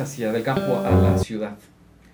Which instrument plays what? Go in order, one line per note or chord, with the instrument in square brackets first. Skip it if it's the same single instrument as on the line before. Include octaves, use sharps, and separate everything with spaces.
[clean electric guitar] G3
[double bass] F#2